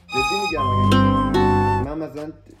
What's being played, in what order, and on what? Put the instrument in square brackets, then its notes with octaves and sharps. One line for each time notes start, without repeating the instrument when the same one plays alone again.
[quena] G#5 [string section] D#6
[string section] G1 G2 [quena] C6
[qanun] C4
[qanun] F#4 [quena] A5